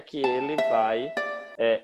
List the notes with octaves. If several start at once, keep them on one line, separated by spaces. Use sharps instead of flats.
A5
E5
D5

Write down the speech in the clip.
que ele vai é,